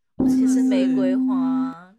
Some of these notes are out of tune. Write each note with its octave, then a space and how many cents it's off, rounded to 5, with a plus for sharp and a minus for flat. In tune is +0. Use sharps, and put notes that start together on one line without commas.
C4 -15